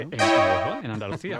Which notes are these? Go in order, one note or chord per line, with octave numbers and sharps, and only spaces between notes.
E4 C#5 D#5 G5